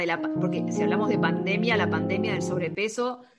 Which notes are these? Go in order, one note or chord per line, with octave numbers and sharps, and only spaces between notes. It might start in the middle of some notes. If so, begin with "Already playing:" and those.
D#4
F3
A#2
G#3
D#4
F3
F#4
F3
G#2
C4
F#4
F3
D#3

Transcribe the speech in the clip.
de la... Porque si hablamos de pandemia, la pandemia del sobrepeso